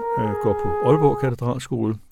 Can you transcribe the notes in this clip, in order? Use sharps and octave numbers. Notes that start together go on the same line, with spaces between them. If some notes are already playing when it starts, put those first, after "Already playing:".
Already playing: A#4
G#4